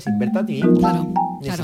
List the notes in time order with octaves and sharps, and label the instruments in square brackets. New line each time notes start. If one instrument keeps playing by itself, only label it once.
[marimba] G#3
A3
F3 F#3 B3 D#4 F4 A#4
F5 A5 E6
G5 G#5 A#5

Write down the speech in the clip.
sin verte a ti mismo. Claro, Ni claro.